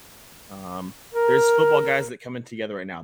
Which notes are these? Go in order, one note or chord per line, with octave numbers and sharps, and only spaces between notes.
A#4